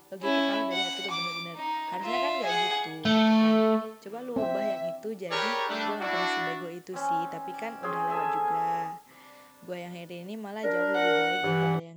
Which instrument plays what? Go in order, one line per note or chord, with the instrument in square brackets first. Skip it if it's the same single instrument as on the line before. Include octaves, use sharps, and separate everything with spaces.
[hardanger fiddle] C#4 E4
F#5
D6
D#4
F4 E5
G#4 F#5
[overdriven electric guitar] A3
[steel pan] C4 [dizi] E5
[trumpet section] G4 G#4 A#4 B4 C#5 D5
G3 A3 D4
D4 E4 F#4
[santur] C4 C#4
C4 C#4 G#4 G5
G#4 A4 E5 G#5
[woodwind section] D4 A#4
[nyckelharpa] F#5
[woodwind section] G2 E3